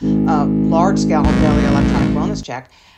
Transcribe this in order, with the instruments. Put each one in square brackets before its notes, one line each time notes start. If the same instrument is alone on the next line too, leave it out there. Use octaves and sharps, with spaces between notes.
[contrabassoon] G#1
[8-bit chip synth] B1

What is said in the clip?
a large scale daily electronic wellness check.